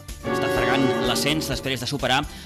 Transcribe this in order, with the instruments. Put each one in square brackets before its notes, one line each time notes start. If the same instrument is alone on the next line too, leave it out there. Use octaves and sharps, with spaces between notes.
[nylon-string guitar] A#2 C#3 E3 [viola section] A#3 D4 G4 [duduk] F#4 [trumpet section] C#5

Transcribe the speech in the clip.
està fregant l'ascens després de superar